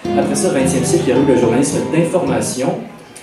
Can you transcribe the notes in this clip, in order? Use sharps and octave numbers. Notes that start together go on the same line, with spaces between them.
B2 G#3 B3 F4
F#4
F#4
F2 D3 G3 C4 F4
F#4
G4
G#4
D2 C3 D#3 A4
A#4
B2 G3 C4
C3 D#3 F#3 B3 A#4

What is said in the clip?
Après ça, 20e siècle, il y aurait eu le journalisme d'information,